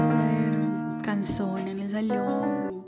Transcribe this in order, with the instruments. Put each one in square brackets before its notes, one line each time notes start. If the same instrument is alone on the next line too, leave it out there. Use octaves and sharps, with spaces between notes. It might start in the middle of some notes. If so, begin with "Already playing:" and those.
Already playing: [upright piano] D#3 A#3
A#3
B3
C#4
D4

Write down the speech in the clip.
súper cansona en el salón,